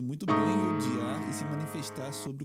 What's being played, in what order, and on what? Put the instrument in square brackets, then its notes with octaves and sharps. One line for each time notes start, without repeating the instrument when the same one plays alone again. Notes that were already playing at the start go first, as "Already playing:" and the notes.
[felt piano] G#2 A3 D#4 C#6 D#6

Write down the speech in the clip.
muito bem odiar e se manifestar sobre